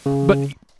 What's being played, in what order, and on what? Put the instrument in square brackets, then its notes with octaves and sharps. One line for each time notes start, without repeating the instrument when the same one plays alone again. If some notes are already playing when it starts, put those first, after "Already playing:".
[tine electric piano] C#3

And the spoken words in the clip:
But